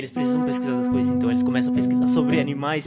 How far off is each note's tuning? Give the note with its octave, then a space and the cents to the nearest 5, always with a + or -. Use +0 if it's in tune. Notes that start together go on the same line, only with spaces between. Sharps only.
B3 +15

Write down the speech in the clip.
eles precisam pesquisar das coisas. Então eles começam a pesquisar sobre animais,